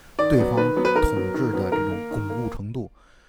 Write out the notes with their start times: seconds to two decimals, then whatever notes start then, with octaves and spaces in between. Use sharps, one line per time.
0.19 D#3 D5
0.38 F#3 B3
0.57 D#3 B4
0.76 F#3 B3
0.85 B4
0.95 D#3 A#4
1.15 F#3 B3
1.34 D#3
1.53 F#3 B3
1.72 D#3 A#4
1.92 A#3
2.11 D#3
2.30 A#3